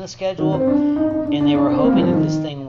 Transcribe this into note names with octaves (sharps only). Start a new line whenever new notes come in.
D#3
C4
D4
D#4
D#4
D4
D4
D4
C4
A#3
G3
F3
D#3